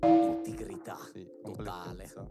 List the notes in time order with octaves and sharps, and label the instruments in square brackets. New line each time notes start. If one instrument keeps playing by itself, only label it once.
[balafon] E4 D5 F5